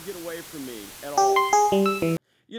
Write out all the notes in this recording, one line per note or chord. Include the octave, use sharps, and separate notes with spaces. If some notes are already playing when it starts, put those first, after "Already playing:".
G4
C6
G#4
G3
E6
E3